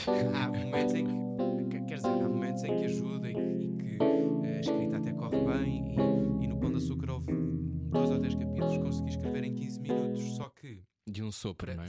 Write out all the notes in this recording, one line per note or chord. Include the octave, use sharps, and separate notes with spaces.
B2 G3 B3 D4
B2 G3 B3 D4
B2 G3 C4 F4
B2 G3 C4 F4
C3 F3 G#3
C3 F3 G#3
C#3 E3 A3 D4
C#3 E3 A3 D4
C#2 C3 E3 G#3 C#4
C#2 C3 E3 G#3 C#4
E2 C3 D#3
E2 C3 D#3
E2 B2 G#3 C#4
E2 B2 G#3 C#4
B2 G#3 B3
B2 G#3 B3